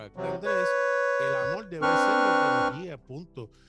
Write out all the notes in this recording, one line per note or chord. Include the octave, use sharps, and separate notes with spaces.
C3 F#3
B4 C#5
C4 D4 B4 C#6 F6